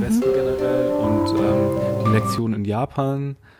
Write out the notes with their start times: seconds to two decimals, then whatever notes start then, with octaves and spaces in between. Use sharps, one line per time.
0.22 F#3 G4 C5
0.59 C4 D4
1.04 G2 E4
1.37 C3 G3 C4
1.76 F#2 A2 G3
2.06 D6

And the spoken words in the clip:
Westen generell. Und ähm, die Lektion in Japan